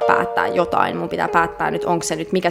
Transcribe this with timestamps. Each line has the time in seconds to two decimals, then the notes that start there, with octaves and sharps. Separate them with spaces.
0.01 A#4 D5 F5
1.28 G#4